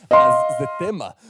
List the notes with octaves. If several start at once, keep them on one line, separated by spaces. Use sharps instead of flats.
D#5 F5 C6